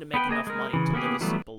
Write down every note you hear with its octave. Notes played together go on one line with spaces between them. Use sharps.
B3 B4 G5
A#3 G#4 D#5
G#3 A#4
C#3 E3
A#3 B3 C#4 G4 G#4
E3 F#3 G3 A3 B3